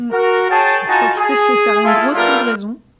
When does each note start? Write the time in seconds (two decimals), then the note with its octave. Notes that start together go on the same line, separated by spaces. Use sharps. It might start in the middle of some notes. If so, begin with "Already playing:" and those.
0.11 F#4 A#4
0.50 G#4 C#5 G5 A5
0.87 D#4 F4 F#4 G#5 A5
1.17 G#4
1.84 E4 F4 A4
2.15 G3 B3 D4 F4 A4 A#4